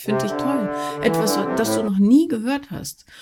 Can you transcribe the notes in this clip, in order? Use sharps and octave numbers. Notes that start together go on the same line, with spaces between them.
C3
D3
D3
E3
D3
C3
A2